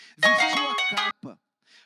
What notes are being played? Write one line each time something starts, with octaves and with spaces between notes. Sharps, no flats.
D#5 G#5 C#6
D#4 F5 F#5
G#4 C#6
F#5
G4 G#4 D#6